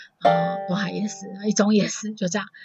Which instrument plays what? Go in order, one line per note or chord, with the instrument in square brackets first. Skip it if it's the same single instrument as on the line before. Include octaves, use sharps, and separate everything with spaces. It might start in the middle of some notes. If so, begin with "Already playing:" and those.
[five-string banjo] G4 A4 A#4 D5 F5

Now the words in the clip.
啊东海夜市、一中夜市，就这样，